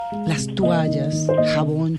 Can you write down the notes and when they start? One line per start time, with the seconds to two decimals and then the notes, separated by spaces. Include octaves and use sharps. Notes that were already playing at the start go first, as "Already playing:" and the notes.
Already playing: F5 A#5
0.12 G#3
0.38 C3
0.62 A#3 D#5
0.87 D#3
1.12 D#3
1.29 C5
1.37 A#3 D#5